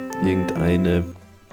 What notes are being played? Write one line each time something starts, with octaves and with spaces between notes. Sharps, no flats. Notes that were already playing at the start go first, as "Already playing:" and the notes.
Already playing: C4
A4
F#3
C4
E3 E4
C4